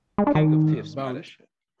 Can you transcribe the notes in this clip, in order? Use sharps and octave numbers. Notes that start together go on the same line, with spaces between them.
G#3
D4
D#3